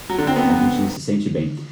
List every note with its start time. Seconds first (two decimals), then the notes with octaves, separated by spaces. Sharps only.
0.09 F#3
0.18 D3
0.27 C4
0.36 B3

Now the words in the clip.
a gente não se sente bem